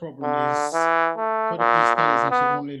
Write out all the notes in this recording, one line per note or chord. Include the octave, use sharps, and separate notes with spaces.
D3
E3
A3
A#2
A#2
B3